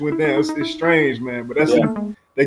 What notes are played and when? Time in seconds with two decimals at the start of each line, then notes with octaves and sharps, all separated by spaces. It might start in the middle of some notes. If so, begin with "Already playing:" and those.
0.12 E4
0.24 D#4
0.37 D#4
0.49 D#4
0.61 E4
0.85 E4
1.59 D#4
1.71 A#3
1.84 A3
1.96 G#3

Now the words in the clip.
went down. It's, it's strange, man. But that's yeah. that